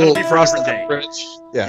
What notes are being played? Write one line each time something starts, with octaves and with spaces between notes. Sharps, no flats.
E4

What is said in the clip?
that'll be for a different day. bridge. Yeah,